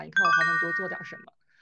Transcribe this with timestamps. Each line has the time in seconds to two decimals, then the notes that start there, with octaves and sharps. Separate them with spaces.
0.16 G6
0.25 D6
0.33 F#6
0.41 A#6